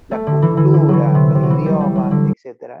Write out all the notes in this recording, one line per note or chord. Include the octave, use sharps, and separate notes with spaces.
A3
D3
E3
E3
D3
E3 F#3
C3
C3
F#3
E3
G3
G3
F#3
D3